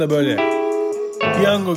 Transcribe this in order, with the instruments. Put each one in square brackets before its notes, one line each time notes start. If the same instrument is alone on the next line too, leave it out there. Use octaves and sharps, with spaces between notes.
[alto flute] D4
[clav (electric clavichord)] E4 G4 [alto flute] G#4
[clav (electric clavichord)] G#1 A3 C#5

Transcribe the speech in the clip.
da böyle piyango